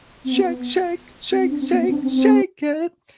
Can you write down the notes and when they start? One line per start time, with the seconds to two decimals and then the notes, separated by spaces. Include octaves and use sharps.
0.25 C4
0.33 B3
1.31 C4
1.50 D4
1.60 C4
1.71 B3
1.80 C4
1.90 D4
2.03 C4
2.16 C4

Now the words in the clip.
shake, shake, shake, shake, shake it,